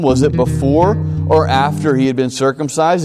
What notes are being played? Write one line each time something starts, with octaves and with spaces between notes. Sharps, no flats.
E2 B2 C4
D#3
E3
E2 B2 D#3
F#2 D#3
F#2
G2